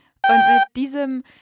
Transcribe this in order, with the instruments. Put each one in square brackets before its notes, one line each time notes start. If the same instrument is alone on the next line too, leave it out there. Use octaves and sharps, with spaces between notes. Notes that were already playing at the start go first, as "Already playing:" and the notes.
[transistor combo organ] G5